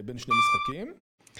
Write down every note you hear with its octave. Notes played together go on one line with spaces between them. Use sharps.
D6